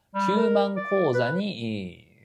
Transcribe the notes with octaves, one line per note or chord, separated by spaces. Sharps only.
G3
A#4
D5
B4